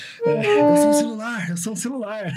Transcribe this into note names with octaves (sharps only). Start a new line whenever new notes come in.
A#4
A3
G#4
D4